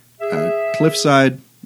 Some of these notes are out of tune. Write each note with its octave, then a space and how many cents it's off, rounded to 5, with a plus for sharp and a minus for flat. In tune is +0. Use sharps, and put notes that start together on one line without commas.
G#4 -10 E5 +0